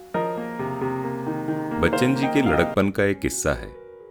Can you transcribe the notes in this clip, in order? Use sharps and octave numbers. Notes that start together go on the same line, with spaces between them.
F3 A#4 D#5
A#3
C3
C3
A#3
D#3
D#3
A#3
D#3 C5 F5
A#3
D#5 G5
C3
F5
D#5 G5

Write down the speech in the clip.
बच्चन जी के लड़कपन का एक किस्सा है।